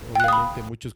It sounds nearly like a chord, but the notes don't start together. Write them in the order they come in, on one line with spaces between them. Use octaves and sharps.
G5 F#6 F5 D#6 B5